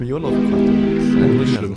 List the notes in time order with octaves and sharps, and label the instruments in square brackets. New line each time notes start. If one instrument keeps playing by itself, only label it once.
[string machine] D#3 G#3 B3 E4 G4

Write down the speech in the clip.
Millionen auf dem Konto und das ist dann halt Oh, nicht mehr so schlimm.